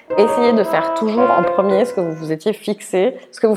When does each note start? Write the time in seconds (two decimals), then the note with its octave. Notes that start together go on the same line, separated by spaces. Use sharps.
0.10 D#4 C5
0.27 C#5
0.46 C5
0.63 E4
1.17 F4 C#5
1.43 C5
1.71 B4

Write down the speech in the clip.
essayez de faire toujours en premier ce que vous vous étiez fixé, ce que vous,